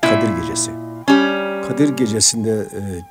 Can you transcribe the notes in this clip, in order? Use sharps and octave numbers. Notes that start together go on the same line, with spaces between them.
A#2 E4 E5
G3 C#4